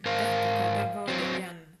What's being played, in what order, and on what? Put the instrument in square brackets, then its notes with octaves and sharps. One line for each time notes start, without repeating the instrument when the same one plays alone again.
[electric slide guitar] G#2 A#4 C5 [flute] F5
[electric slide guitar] F#3 C4